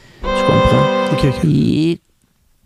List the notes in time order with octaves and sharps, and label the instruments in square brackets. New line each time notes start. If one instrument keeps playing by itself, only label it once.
[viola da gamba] G3 B3 C5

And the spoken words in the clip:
Tu comprends? Et